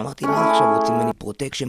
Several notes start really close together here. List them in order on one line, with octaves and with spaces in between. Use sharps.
C#4 A3 G#4 E4